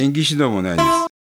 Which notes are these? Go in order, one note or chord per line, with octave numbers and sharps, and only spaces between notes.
E4 C6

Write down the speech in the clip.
演技指導もないです。